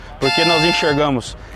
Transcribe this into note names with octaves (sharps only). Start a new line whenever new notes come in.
F5 A5